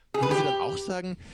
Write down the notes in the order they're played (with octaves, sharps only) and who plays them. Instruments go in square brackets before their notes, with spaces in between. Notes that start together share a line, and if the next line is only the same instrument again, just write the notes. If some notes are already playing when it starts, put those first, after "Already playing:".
[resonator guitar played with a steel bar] G#4
B4
G4